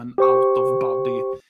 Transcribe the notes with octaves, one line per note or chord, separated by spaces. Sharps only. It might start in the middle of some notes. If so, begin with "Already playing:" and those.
G4 C5 C#6